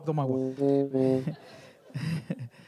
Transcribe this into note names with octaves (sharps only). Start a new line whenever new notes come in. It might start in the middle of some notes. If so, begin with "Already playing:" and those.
C3
C#3
C3